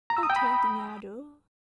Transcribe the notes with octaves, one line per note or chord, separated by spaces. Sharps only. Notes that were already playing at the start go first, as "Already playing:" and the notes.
A#5
E6
D#6
G5
B5